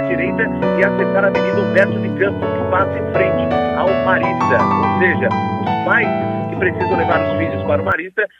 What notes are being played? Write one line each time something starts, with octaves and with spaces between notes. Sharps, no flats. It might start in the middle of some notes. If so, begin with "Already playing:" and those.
Already playing: C#3 C#5 E5
E2
F#3
E2
F#3 B4 D5
B2
A3 B4 D5
B2
F#3 B4 D5
A2
A3
A2
D3
F#2
A3 A4 C#5
F#2
C#3 B4 D5
A3
E3 C#5 E5
E2
A3 D5 F#5
A3
B2 C#5 E5
B2
E3 G5 B5
G2 A5 C#6
G3 B5 D6
A5 C#6
G2
G5 B5
F#3
A2
A3 G5 B5
A2
E3 F#5 A5
A2
G3 E5 G5
A2
E3
F#2
A3
A5
F#2 G5
F#5
D3 C#5 E5
G2
G3
G2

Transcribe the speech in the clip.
direita e acessar a Avenida Humberto de Campos, que passa em frente ao Marista. Ou seja, os pais que precisam levar os filhos para o Marista